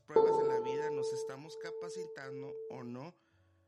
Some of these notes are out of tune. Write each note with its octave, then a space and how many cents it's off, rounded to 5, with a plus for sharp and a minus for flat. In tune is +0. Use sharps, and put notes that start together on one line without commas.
A4 +15